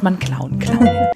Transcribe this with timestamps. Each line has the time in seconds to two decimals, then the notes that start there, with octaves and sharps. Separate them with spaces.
0.22 C3
0.51 E1 C3 G3
0.68 A#3
0.81 F#2 B4 F5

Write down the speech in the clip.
man Clown, Clownin?